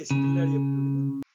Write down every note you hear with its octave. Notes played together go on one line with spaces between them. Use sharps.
C#3